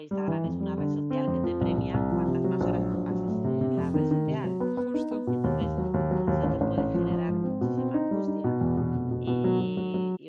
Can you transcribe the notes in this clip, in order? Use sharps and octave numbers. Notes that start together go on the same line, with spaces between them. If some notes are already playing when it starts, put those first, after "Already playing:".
G3
E3
F2
G3
D3
D3
C4
F2
F3
C2
C2
C2
F3
C3
F#3
A#1
F#3
A#1
F#3
A2
C3
C3
F2
D#3
D#3
C3
F#3
B3
B3
D#4
B3
B2
D#2
D#2
F#3
D#2
F#3
D#2
A1
A1
A1
F3
F3
G#2
C4
B2
C4
D#4
G3
D#4
B2
E2
B2
F1
B2
B2
F#3
F#3
F#3
F#3